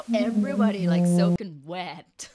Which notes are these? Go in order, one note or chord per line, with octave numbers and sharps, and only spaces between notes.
A#3
B3
A#3
G#3
G3
G#3
F3